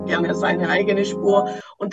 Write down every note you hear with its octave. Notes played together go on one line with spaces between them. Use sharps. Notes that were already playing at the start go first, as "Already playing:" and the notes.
Already playing: F#2 D#3 G#3 C4
D#5 F#5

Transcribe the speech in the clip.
gerne seine eigene Spur. Und